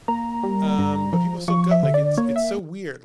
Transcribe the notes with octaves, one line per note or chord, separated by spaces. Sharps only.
A#3 A#5
G3
G2
F3
F3 C#6
E5
D3
D5
A#3 C#5
E5